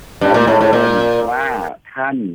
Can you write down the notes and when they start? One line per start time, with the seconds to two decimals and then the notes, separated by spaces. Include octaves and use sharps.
0.21 G2
0.34 A#2
0.47 A2
0.61 A2
0.73 A#2